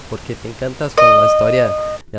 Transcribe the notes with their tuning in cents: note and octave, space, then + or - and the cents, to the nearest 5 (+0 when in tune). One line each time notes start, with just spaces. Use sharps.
D#5 -20